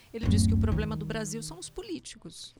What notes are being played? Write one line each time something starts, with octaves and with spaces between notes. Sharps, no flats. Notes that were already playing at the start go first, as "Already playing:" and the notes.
D1 F#2
D#3